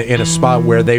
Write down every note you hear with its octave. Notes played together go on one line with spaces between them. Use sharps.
E3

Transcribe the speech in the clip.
in a spot where they